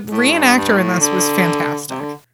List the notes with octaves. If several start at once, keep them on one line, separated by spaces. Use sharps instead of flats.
A2
G2
G2
A2
D3
C3
D3